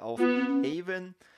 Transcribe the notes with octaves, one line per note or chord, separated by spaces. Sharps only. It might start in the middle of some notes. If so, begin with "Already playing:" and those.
B3 F4
C4
C#4